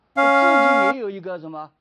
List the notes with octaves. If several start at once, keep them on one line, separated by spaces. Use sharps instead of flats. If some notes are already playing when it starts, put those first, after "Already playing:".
C#4 F5